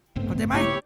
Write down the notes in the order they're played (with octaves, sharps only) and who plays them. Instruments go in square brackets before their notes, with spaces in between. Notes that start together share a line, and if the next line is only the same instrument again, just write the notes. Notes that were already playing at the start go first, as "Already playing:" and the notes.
[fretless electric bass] A1 G2 C4 [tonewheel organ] C#3 A3 B3
[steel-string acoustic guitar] E4 [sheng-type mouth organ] G4 C#5 C#6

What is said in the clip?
เข้าใจไหม